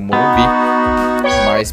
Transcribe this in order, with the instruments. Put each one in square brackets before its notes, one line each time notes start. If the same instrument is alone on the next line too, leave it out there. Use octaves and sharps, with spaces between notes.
[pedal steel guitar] B3 [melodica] D#4 [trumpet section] F#4
[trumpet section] B4 G5 [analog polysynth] C#5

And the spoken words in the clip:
Morumbi, mas